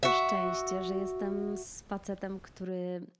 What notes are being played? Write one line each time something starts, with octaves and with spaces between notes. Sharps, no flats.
F#4 E5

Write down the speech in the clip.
to szczęście, że jestem z facetem, który